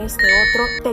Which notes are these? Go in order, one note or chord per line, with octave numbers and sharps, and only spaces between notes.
A6 A#6 C#7